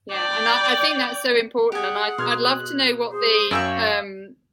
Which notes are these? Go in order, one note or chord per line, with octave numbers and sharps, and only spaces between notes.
D5 G5
G4 G#4 F#5 G#5
B2 C6 F6 F#6 G#6
G#4 C5
F#2 C#5 D5 F5 G5 G#5 C#6 E6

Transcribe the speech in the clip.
Yeah, and I, I think that's so important. And I, I'd love to know what the um,